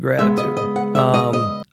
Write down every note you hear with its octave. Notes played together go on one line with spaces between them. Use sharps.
C#3 G#3 B3 E5
D#5
D#5
F#5
E5
D#5
D#5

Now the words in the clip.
gratitude. Um,